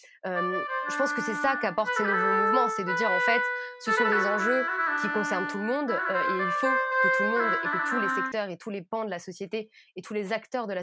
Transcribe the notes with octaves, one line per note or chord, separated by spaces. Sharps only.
D5
D5
C5
D4
B4
A4
G4
A4
B4
A4
B4
A4
F#4
E4
F#4
E4
D4
E4
F#4
E4
C5
D5
C5
C5
F#4
E4
D4
E4
D4
C4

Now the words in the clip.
je pense que c'est ça qu'apportent ces nouveaux mouvements, c'est de dire en fait, ce sont des enjeux qui concernent tout le monde et il faut que tout le monde et que tous les secteurs et tous les pans de la société et tous les acteurs de la